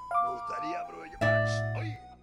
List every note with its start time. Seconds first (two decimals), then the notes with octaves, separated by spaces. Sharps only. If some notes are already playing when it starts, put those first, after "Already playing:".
0.11 F5 D6
1.21 A2 D5 E5